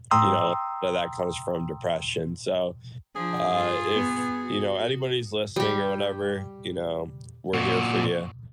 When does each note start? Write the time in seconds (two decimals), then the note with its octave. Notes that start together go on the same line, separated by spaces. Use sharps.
0.11 G5 A#5 C6 D#6 E6
3.16 F3 D4 G#4
3.54 G2 F4
3.94 B3
4.41 F#4
5.56 G3 G4
7.54 A#2 F#4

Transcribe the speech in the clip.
mm-hmm. You know, that comes from depression. So uh, if, you know, anybody's listening or whatever, you know, we're here for you.